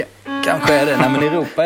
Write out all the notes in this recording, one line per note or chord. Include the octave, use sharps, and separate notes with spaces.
C#4
D4
D4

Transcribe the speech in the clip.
kanske är det. Nej, men i Europa